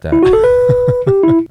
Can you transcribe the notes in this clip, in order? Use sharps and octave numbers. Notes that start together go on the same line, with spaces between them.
E4
F#4
A4
B4
G4
E4